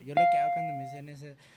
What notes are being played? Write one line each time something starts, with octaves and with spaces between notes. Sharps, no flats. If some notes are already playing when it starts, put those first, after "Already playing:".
F5